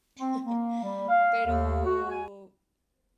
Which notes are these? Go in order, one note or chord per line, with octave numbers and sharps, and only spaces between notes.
C4
A#3
G3
F5
D#2
F#4
G#5